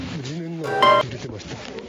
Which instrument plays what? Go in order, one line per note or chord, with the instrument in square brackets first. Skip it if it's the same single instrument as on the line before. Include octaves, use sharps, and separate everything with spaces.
[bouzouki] C#3 E3 G4
[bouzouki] B2 G3 G#3 [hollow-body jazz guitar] C6